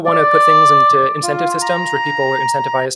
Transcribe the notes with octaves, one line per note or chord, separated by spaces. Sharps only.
D5
F4
A#5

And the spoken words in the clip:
want to put things into incentive systems where people are incentivized